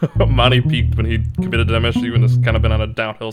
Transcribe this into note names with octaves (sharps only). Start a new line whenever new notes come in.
A1
B2
D#3
D#1
F#3
F1
B3
B2
D1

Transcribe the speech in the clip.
Emoni peaked when he committed to MSU and has kind of been on a downhill